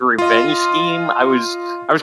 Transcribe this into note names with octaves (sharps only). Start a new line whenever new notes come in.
F4 D#5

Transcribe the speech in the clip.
a revenge scheme? I was I was